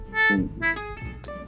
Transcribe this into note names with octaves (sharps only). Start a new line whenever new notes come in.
A4
E4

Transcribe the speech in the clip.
うん。い